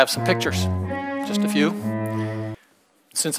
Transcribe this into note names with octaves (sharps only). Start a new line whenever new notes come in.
A#2
F#2
C#4
G#3
A2